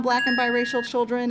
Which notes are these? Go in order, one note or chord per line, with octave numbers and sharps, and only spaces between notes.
G#6
F7
A#6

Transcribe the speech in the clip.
black and biracial children